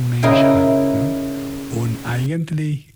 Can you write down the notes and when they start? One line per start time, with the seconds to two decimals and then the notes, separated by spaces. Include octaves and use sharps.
0.23 C#3 D#4 E4 A#4 G5